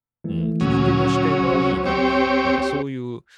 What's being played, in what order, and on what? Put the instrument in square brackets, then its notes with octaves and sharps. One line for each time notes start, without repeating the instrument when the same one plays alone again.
[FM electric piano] E3 A3
[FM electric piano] D2 A#2 [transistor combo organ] F#3 C#4
[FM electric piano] C#2 C5
[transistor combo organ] C4 G4 C#5